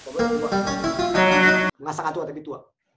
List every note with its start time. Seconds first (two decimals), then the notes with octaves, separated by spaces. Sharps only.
0.19 A#3
0.52 G3
0.67 C#4
0.84 E4
0.99 F4
1.15 F#3 D#4
1.31 D4
1.48 D#4